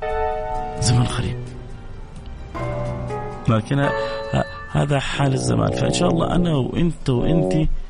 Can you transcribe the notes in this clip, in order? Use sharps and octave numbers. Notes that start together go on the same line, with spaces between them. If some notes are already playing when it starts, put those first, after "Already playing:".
A4 D#5 F#5 A5
B2
B2 F#3 G3 E4 C6
G#4
A4 C#5 D6 A6
B1
F#2